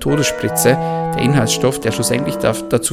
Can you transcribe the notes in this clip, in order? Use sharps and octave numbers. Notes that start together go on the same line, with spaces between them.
A#3 D#4 B4 D#5
E3 F#5
C#4 A4 F#5
A#2 D3 G3
E4